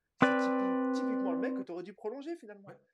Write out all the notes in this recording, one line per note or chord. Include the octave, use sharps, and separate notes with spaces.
C4 B4 D5